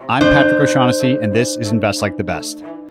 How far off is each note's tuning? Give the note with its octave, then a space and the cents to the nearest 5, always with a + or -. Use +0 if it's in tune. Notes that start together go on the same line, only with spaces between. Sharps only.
D4 +45 C5 +0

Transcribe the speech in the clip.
I'm Patrick O'Shaughnessy, and this is Invest Like the Best.